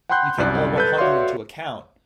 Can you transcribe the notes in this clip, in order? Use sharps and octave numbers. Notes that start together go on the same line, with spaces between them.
F#5 G5 B5 C6 F#6 G6
C2 F#2 D5 F#6
A4 B4 G6
F#4 C#5 D5 E5 F5 C6